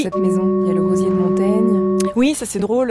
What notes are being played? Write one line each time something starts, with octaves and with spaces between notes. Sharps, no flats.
G3 F#4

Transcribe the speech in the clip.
Dans cette maison, il y a le rosier de Montaigne. Oui, ça c'est drôle.